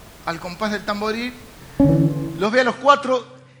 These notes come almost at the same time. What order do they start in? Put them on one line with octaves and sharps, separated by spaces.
C#4 D3 E3